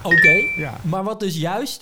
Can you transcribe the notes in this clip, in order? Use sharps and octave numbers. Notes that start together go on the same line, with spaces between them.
A#6
A6
D7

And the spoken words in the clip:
Oké, Ja. maar wat dus juist...